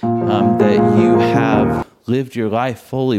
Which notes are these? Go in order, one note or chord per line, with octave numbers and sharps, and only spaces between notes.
A#2
F3
A#2
G#3
A#2
F3
A#3
C#3
D#2